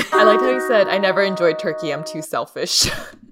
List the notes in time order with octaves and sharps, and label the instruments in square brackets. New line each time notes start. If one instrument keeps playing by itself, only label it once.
[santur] D#4 F#4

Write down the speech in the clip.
i liked how he said i never enjoyed turkey i'm too selfish